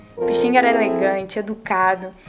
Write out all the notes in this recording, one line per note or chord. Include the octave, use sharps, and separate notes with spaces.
F2 F3 A#4
C4 E4 G#4 A4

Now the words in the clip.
Pixinga era elegante, educado